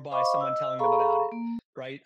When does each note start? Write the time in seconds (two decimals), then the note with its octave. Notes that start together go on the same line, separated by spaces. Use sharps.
0.11 C5 D#5 F5 B5 C#6 D6
0.41 D#5 E6
0.79 G#4 A4 F5 A#5 B5 C#6
1.32 A#3